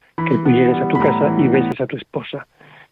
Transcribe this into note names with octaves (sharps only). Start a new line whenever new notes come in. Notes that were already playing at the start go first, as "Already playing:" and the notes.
E3 B5
B3
G3
B5
A2 A#5
E3
B3